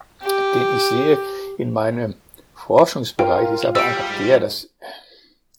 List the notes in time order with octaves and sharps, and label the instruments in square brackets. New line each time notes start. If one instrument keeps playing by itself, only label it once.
[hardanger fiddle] G4
[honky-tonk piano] F4 [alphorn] A#4 [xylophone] G5
[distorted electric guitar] G3 [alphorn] G4 [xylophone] E6 D7
[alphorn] G#2